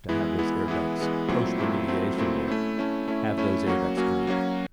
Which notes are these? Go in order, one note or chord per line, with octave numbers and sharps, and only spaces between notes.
E3 G#3 B3 E4
E3 G#3 B3 E4
E3 G#3 B3 E4
E3 G#3 B3 E4
A#2 F#3 A3 C4 E4
A#2 F#3 A3 C4 E4
A#2 F#3 A3 C4 E4
A#2 F#3 A3 C4 E4
A3 C#4 E4
A3 C#4 E4
A3 C#4 E4
A3 C#4 E4
F#3 A#3 C#4 F#4
F#3 A#3 C#4 F#4
F#3 A#3 C#4 F#4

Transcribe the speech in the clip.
to have those air ducts post remediation work, have those air ducts cleaned.